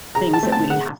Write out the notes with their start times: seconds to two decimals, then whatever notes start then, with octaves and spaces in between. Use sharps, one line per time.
0.15 C#3 A#5
0.34 A5
0.43 A3 C4
0.52 A5
0.70 C#3 F#5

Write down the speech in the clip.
things that we have